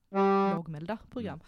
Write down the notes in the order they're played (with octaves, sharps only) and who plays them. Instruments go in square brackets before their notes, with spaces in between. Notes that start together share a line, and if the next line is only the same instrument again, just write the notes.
[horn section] G3